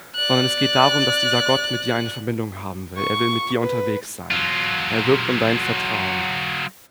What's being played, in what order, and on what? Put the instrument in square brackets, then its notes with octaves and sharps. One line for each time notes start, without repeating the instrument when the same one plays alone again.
[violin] D5 F#6
[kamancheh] C#6
B4
[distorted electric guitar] F#3 F4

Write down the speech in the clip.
sondern es geht darum, dass dieser Gott mit dir eine Verbindung haben will. Er will mit dir unterwegs sein. Er wirbt um dein Vertrauen.